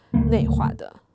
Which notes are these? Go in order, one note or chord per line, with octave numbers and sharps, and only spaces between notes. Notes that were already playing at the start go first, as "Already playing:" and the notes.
D1 C#2 A3 A#3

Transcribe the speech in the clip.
内化的